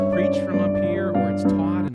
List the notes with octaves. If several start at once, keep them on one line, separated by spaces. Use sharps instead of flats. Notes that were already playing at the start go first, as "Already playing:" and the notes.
Already playing: G2 C#4 C#5 E5
D5
C#4
C#5
G2 D5
D5
F3
D5
G2 D5 F5
G2